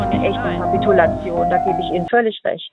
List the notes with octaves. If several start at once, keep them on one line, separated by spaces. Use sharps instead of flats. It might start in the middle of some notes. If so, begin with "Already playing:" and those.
Already playing: G#1 F5
G#1
F3 D#5
F5
G#2
E5
G#1 D#5
G#1 F5
F#5
E3 G#5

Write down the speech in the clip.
eine echte sein. Kapitulation. Da gebe ich Ihnen völlig recht.